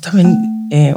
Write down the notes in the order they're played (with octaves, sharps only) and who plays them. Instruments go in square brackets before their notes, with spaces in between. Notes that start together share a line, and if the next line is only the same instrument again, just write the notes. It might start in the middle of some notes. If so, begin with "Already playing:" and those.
[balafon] A3